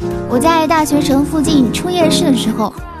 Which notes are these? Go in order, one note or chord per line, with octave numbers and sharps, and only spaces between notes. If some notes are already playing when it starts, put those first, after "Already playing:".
Already playing: A#2 F3 G#3 F4
C#3 A#3 F4
D#2 C#3 F3
F2 D#3 G#3 F4
F2 C#3 F3 G#3 D#4